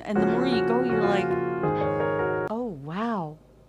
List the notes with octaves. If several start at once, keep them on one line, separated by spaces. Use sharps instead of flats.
C#3 F3 A#3 C#4 F#4
F#4
C#3 F3 A#3 C#4 F#4
F4
F4
G#2 D#3 G#3 D#4 G#4 C5
A#4 C#5
A#4 C#5
F#4 A#4